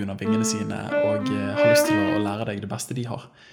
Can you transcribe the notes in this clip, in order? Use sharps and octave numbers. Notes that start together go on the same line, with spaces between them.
A3
D4
C4
D4
D#4